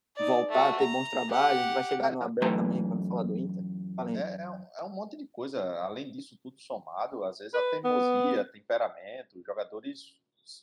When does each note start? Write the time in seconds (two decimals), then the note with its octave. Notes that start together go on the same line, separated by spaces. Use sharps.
0.16 D#4 D5
0.49 A3 F#4
0.79 A#5
1.29 G4 F#5
2.42 F#2 E3 A3 B4 A#5 C6
7.54 B4
7.85 B3